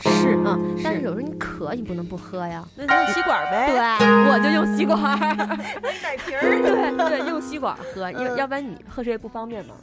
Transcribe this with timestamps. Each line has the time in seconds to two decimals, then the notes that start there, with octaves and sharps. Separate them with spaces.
0.05 G#2 F3
2.88 D5 F#5 G5 C6 F6 A#6
4.00 G#3 G#4 A#4
6.42 C4 F4 G#4 A#4 B4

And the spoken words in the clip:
是，嗯，但是是有时候你渴，你不能不喝呀。那弄吸管呗，对，我就用吸管儿，奶瓶儿，对对，用吸管喝，因为嗯要不然你喝水也不方便嘛。